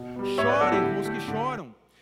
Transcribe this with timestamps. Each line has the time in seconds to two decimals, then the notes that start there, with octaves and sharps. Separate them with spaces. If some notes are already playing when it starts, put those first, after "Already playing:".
Already playing: B2
0.16 G3 B3
0.38 A2 C#5 E5
0.49 B4 D5
0.61 F#3 B3 F#4 A4
0.71 E4 G4
0.83 D3
1.05 A3
1.28 D3